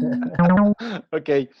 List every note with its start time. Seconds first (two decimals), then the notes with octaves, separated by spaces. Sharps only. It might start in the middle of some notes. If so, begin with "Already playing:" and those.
Already playing: B3
0.39 F3
0.49 F#3
0.57 G#3